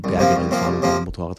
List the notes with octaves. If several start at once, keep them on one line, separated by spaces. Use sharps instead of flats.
C2
C3 F3 A#3
C2
C3 F3 A#3
C2
C3 F3 A#3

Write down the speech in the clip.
Berge reinfahren und da mit dem Motorrad